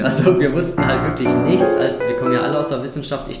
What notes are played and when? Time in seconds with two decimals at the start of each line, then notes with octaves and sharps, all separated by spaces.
0.04 C3
0.78 A#1 A5 C7
1.25 F#2 B2 D4 E5 D7
1.60 F4 G#4 A4 C5 C#5 G5
2.00 B4
2.25 E4 B4 E6